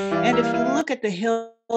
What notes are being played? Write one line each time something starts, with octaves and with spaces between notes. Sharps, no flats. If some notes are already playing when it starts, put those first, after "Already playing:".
Already playing: G3
E3 D5 F5
A#3 E5
F5
E4 F5
F5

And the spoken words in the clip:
And if you look at the hill,